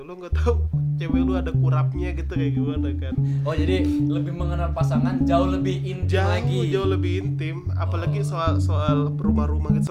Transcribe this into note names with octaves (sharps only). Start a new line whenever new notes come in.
D#2
D3
C#4
C#2 C4
C3
C#2 D4
C3 C#4
C4
C#4
E2 D4
C4
C#3 C#4
E2 D4
C#4
D4
C#3
D2
C#3
A#3
B3
C4
D2 C#4
C#3
F#2
C#3
F#2 D4
C#3
F#2
D3
F#2 D4
D3 C#4
G#3
D#2 A3
D3 G#3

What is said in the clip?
Lu nggak tahu cewek lu ada kurapnya gitu kayak gimana kan? Oh, jadi lebih mengenal pasangan jauh lebih intim Jauh lagi. jauh lebih intim, Oh. apalagi soal soal rumah-rumah gitu.